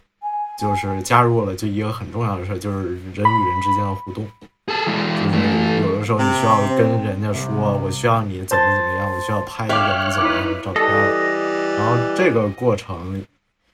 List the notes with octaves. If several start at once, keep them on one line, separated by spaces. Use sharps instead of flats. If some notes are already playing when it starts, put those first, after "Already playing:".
G#5
B5
G#4 A4
E3 G#3
E3 A3
C3
C4
C2 C3
C5 A5 C6 A6
C#5 E5 F5 G5 D6 F6 F#6
D#4 E4 B4 D6
E3 G3 A4 D#5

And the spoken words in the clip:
就是加入了就一个很重要的事，就是人与人之间的互动。就是有的时候你需要跟人家说，我需要你怎么怎么样，我需要拍一个你怎么样的照片儿，然后这个过程